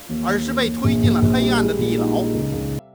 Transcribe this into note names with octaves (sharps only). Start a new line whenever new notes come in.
D#2
D#2
D#2
D#2
A#1
A#1
A#1
G3
G#3
A#2
D#4
D#4
C#2
C#2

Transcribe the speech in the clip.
而是被推进了黑暗的地牢。